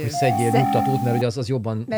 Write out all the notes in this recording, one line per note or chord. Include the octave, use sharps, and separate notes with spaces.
F5
F#5
C#4 G5
G#3